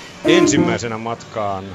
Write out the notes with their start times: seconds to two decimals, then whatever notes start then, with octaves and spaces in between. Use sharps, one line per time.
0.25 D#4 F4
0.42 G2
0.57 F3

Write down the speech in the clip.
ensimmäisenä matkaan.